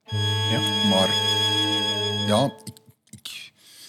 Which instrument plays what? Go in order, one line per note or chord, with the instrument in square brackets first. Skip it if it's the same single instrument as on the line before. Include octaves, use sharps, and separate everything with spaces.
[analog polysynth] G#2 [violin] A3 G#6